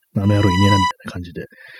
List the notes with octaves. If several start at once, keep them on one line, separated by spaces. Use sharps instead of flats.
B5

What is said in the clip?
あの野郎いねえな、みたいな感じで。